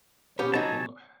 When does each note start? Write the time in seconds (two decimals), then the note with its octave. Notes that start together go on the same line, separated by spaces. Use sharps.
0.39 B3 C#4 G4
0.54 F#3 D#4 G#5 A5